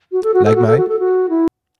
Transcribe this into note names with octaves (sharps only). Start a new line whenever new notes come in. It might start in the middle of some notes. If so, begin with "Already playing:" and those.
F#4
A4
F#4
A4
F#4
A4
F#4
A4
F#4
E4